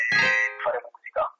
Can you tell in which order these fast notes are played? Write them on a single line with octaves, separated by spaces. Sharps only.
G#5 G#4 A#5 C5 G5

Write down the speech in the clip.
fare musica.